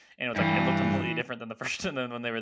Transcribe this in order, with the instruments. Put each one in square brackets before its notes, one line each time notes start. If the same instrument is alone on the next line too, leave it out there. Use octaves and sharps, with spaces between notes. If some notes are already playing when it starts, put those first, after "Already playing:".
[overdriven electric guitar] G2 [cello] E3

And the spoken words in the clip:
and it was like it looked completely different than the first than when they were